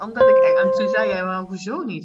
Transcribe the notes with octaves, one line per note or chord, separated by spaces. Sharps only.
C5